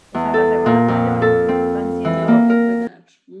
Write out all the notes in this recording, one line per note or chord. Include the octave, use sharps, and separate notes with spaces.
E2
A4
A#2
F2
A4
C4
E3
A#3
A#4